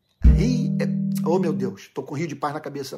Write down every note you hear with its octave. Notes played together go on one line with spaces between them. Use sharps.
D#3 G3